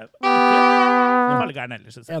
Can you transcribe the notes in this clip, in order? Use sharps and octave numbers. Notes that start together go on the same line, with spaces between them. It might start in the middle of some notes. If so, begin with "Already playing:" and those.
B3 G4